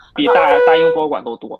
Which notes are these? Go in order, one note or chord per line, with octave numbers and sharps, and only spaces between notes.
B4
C#5
C#5
B4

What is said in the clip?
比大大英博物馆都多。